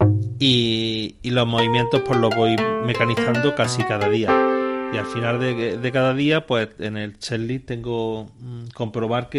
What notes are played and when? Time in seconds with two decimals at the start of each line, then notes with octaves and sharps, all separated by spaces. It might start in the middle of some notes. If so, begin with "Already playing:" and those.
0.01 G#2 B2
1.58 A#4
1.95 G4
2.13 G4
2.31 F5
2.58 A3
2.94 C4
3.17 A#3
3.34 D4
3.64 B2
3.80 F#4
4.01 G#4
4.28 C4 G4 A4 C5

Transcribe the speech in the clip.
y, y los movimientos pues los voy mecanizando casi cada día. Y al final de, de cada día, pues en el checklist tengo mm, comprobar que